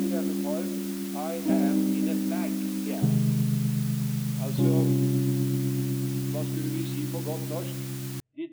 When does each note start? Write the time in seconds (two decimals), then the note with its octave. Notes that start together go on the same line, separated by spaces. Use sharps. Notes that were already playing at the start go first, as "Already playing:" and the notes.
Already playing: G3 C#4 F4
1.46 G3 C4 D#4
3.02 C3 D#3 G#3
4.58 C3 G3 C#4 F4